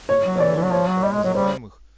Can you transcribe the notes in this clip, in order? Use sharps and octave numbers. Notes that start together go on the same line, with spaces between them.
C#5
F#3
C#5
E3 D5
E3
F#3
F3 C#5
F#3
G3 D#5
G#3
F#3 C#5
G3 C5